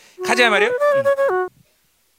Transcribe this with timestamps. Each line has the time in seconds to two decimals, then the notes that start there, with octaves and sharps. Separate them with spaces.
0.19 F#4
0.55 G#4
0.67 B4
0.79 D5
0.92 C#5
1.04 C#5
1.17 C#5
1.29 F#4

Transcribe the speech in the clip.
가자 말이에요. 음.